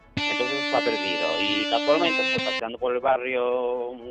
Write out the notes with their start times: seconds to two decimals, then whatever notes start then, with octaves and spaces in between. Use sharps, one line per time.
0.18 D4
2.06 C4
2.38 C4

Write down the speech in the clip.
Entonces eso se ha perdido. Y casualmente, pues paseando por el barrio,